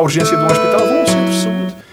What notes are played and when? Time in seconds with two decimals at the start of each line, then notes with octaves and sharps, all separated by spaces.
0.20 A3
0.49 B4
0.78 E4
1.07 F#3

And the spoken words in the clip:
urgência de um hospital, vão ao centro de saúde.